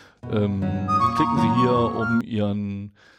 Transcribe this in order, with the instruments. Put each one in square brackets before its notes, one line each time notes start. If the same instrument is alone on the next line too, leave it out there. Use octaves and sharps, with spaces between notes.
[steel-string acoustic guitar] B2
F#3 C#4
[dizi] D#6
[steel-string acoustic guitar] A#2 [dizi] C#6
[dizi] A#5
[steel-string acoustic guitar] F#3 C#4 [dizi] A#5
[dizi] C#6
[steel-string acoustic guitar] A#2
[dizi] F6